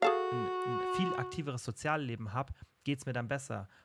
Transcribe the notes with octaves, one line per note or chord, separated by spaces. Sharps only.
F#4 G#4 A4 F5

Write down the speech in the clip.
ein, ein viel aktiveres Sozialleben habe, geht es mir dann besser.